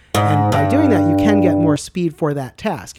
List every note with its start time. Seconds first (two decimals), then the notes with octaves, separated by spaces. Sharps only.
0.15 G#2
0.52 G2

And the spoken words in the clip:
And by doing that, you can get more speed for that task.